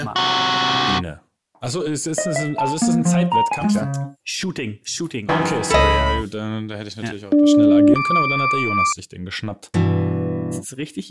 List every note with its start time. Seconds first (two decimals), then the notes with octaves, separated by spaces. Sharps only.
0.16 C3 F#4
2.18 D#5
2.36 E5
2.58 A5
2.82 A#3
3.05 F3
3.32 A#5
3.51 G#5
3.64 G#3
3.81 C#3
5.29 F#2 D#3 E3
5.70 C#2 A4 D#5 B5
7.32 D4
7.96 D6
9.74 G2 B2 E3